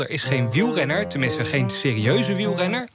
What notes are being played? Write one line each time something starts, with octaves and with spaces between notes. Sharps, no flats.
C3
D#3
F2
D#3
G3
C3
F3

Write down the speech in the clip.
Er is geen wielrenner, tenminste geen serieuze wielrenner.